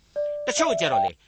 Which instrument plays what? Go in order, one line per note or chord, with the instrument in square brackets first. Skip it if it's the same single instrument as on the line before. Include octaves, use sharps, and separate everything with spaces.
[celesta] D5
E5
G5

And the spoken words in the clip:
တချို့ကြတော့လေ